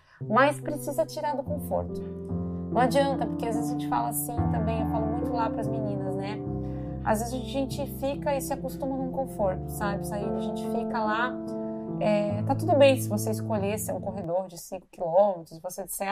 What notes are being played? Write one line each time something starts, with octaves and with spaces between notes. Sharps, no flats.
C3
B3
B3
F2
G3
F2
E3
D4
D3
D3
E2
D3
C4
C3
G3
C2
C2
A3
C2
E3
F3
F3
D2
F3
A3
A3
E4
A3
E3
A2
A2
A3
F2
A3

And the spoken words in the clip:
Mas precisa tirar do conforto. Não adianta, porque às vezes a gente fala assim também, eu falo muito lá para as meninas, né? Às vezes a gente fica e se acostuma num conforto, sabe, saída. A gente fica lá. É, tá tudo bem se você escolher ser um corredor de 5 km, você disser,